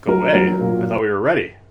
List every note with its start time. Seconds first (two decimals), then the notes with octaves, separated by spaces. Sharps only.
0.08 F#3 A#4
0.35 F#3
0.61 A#2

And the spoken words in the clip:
Go away. I thought we were ready.